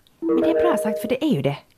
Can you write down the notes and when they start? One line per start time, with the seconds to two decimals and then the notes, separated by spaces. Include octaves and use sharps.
0.22 E4
0.29 A#4
0.35 G#4
0.42 D#5